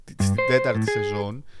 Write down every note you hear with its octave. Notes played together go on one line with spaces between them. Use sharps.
G2
C5
A2
G#4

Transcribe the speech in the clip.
στην τέταρτη σεζόν